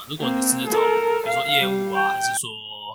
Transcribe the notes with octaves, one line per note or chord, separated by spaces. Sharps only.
A#3 C4
A4 A#4
F5
G3
G5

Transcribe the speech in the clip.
如果你是那种，比如说业务啊，还是说。